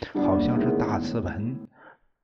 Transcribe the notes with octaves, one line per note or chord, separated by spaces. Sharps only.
D3 G3 B3 D4
D#2
D#3 G#3 B3 E4
A2